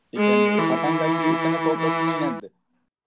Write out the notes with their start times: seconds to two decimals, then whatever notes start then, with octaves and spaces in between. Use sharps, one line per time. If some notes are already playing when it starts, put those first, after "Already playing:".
0.18 G#3
0.58 E3
1.79 E3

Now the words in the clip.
එකනේ පටන්ගත්දී එතන ෆෝකස් වනේ නැද්ද?